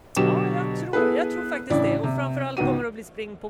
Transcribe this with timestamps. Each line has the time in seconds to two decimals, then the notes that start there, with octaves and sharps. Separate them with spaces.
0.17 B2 D3 F#3 G4 E7
0.93 B3 E4 G#4 A4 B4
1.70 A1 C#3 D4 E4 D5
2.03 C3
2.57 C#2 G#2 B3 F#4 D#7